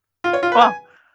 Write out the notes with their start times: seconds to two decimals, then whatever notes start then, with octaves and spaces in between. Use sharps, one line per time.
0.24 F4
0.33 C#5
0.43 F4
0.52 B4
0.61 G#5